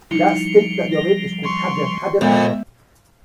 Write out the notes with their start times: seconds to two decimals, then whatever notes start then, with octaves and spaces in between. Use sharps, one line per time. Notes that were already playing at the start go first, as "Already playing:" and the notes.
0.11 F3 G3 D#4 E4 C#7
0.92 A#6
1.44 C6 C#6
2.21 F2 A#2 G#3 B3 A#4 E5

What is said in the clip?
that state that you're in is called hadath, hadath akbar.